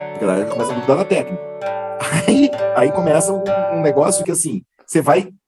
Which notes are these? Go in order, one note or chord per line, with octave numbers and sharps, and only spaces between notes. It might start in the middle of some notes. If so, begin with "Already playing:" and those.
Already playing: D3 F#3 A3
C#5
B4
D3 F#3 A3 A4
A2 G3
A2
G3
A2 G3